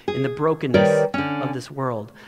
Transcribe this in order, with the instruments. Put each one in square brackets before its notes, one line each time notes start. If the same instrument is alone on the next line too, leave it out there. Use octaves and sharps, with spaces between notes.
[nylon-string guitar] G#4
D#3 G3 A#4 B4 C#5 D5
D3 C#4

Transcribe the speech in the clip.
in the brokenness of this world.